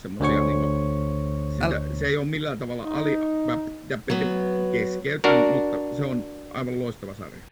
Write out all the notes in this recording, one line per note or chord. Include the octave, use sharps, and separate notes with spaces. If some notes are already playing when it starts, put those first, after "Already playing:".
D2 D3 C5 C#5 C#6
D#4
F#3 B3
D4 F#4 A#4